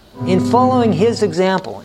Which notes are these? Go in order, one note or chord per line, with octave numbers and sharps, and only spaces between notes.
G#2 C3 B3